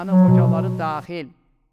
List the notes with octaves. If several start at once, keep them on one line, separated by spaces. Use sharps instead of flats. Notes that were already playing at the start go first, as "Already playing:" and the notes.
F#3
B2